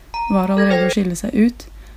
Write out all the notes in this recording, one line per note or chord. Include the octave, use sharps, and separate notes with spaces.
A#5
A4 G#6 A#6
C5 G5 A#6